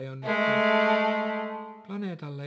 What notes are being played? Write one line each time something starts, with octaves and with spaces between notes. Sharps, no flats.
G#3 A3